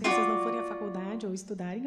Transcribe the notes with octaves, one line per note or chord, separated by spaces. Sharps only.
F4 F#4 D5